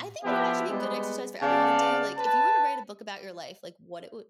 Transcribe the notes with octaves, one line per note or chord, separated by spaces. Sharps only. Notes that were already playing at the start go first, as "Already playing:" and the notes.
F3 B3 E4 G4
G3 G#3 B3
C#3 B3 D5 F5 A5
B4 A5